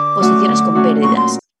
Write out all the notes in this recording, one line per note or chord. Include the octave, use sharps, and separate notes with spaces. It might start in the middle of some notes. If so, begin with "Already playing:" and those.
Already playing: D3 D6
F#3 A3 C#4 F#4
D3
F#3 A3 C#4 F#4
A#2 C#6
C6